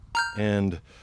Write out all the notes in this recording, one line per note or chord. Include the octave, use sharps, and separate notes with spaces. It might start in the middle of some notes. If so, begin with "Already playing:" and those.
A#5 F6 G6